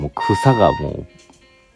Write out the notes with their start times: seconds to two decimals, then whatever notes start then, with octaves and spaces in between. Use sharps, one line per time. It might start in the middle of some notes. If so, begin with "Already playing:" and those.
0.20 A#5